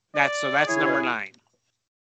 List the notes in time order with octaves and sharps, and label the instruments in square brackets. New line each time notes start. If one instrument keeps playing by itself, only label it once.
[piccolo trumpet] D5
[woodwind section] E4 G#4 [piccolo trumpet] C#5